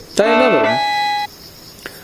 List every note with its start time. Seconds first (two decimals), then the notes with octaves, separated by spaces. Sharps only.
0.22 A3 D4
0.66 G#5 B6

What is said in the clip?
大変なんだろうね。